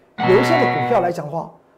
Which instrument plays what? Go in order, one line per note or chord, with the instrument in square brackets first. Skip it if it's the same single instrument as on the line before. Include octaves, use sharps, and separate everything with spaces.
[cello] B2 [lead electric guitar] F#5 A#5